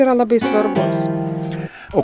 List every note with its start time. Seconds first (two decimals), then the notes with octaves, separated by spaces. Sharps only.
0.41 B3 C#4 F#4 C5 G5
0.75 D#3 F3 G3 E4 G4